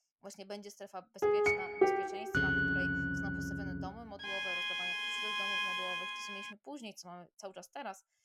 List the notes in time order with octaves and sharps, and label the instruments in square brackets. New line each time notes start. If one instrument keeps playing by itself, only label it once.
[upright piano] G#4
C#7
G4
[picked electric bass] C2 F2 C#3 [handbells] F#6
[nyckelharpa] G#5 C6